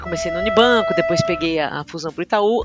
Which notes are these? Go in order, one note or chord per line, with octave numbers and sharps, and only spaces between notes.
E5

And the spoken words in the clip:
Comecei no Unibanco, depois peguei a, a fusão pro Itaú.